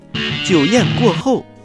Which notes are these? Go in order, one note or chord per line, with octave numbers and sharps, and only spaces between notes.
A3 F#4
D3
A#3
D#2 A2
D#3 F3